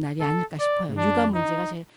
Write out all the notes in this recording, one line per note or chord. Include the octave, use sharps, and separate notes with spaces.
A4
D5
D4
D#4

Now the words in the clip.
날이 아닐까 싶어요. 음. 육아 문제가 제일